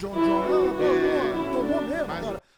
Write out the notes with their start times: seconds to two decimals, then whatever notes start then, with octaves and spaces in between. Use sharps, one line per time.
0.14 E3 G3 C#4 E4
0.44 F#4
0.74 E3 B3 D4 F#4
1.34 D3 F#3 C#4 E4
1.63 D4
1.92 G3 A#3 D4